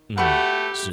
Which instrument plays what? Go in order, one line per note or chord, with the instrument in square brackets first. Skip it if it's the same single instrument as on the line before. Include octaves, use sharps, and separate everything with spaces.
[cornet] A3 [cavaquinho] F#4 B4 [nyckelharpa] G4 [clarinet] F#5